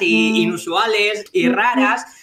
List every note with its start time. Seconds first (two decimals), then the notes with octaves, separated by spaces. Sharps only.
0.08 A3
1.41 B3
1.74 C4